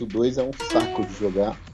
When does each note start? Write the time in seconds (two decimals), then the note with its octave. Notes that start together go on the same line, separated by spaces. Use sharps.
0.60 A#4
0.70 E4
0.80 F#4